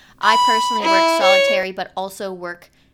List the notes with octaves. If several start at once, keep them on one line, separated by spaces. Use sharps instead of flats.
B5
E4
C#5